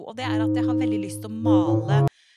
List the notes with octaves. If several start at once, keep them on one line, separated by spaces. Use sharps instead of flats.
G#2
G#2
A2
C#3